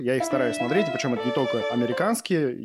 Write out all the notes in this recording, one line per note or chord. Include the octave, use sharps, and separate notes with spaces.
E4
D4 E5
E4
F4
E4
F4
A4 D5
A4
C5